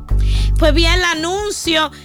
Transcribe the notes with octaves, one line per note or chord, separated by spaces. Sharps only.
G1